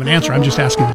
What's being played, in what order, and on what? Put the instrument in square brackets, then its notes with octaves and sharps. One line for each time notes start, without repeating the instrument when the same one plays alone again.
[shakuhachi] A#3
D#4
B3
A4
G#5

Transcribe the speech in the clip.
an answer. I'm just asking the